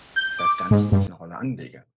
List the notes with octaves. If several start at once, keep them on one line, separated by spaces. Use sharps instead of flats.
G6
D6
G#2
G2